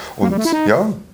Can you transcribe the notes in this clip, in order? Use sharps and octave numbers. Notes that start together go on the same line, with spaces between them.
A#3
G3
A3
E4
D#4